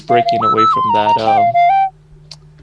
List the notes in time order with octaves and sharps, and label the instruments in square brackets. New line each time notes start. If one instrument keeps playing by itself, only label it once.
[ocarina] F5
F5
E6
E6
C6
A#5
A#5
G5
F5
F5
G5